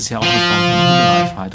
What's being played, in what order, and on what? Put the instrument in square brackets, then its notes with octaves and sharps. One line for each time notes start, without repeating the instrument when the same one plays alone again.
[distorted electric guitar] F3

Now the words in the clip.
ist ja auch eine Form von Unreifheit